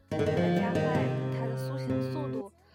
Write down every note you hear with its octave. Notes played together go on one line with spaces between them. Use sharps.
D#3
D3
D#3
F3
G3
D#3
C3
C3